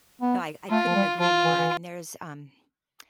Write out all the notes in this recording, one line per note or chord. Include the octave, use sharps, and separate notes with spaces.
B3
A3 F4
F3
G3
F3 F4
E3
E3